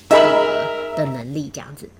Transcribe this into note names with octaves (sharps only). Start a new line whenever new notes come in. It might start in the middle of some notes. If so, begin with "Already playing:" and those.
D#4 G#4 A#4 D#5 E5 B5